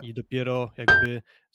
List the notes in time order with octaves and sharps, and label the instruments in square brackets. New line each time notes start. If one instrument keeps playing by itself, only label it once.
[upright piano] G6